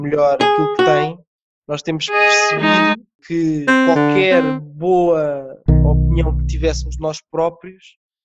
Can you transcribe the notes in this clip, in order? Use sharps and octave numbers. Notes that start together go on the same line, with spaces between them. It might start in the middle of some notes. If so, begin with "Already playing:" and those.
G#4
F#4
G#4 D#5
G#3 D#4
C4
D3
C4
B1 D#3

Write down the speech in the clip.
melhor aquilo que tem, nós temos percebido que qualquer boa opinião que tivéssemos nós próprios